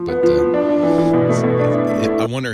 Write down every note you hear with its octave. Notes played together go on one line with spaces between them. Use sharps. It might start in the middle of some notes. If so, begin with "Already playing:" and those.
Already playing: F3
B3
F3
F3
D4
D4
E3
E3
B2
A3
B2
D4
E4
A3
E4